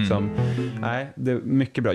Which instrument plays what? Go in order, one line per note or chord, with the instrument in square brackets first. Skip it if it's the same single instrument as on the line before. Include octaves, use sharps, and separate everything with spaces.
[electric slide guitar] E2 G#3 A4
[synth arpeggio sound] B2
[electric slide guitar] C4 F#4 A4
A2
C#5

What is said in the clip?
liksom, nej, det är mycket bra.